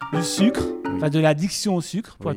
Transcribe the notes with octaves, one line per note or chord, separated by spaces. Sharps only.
A#5 D6 F6
D4 G#4 B4 G5 D6 G#6
C4 D#4 F#4 G4 C#5 D5
C4 D#4 F4 F#4 A4
C#4 A4 A#5 F#6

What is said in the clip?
du sucre, Oui. enfin de l'addiction au sucre, pour Oui.